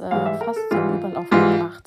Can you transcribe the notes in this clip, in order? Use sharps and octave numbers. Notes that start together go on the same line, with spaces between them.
G#2 E3 G3 F5
E5
A#4
A4
G#2 E3 G3 F4
G#2 E3 G3 F4